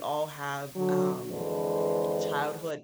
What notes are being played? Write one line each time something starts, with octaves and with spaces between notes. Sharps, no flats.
D3 F#3
F2 D3 E3 G#3 B4 C5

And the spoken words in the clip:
all have um, childhood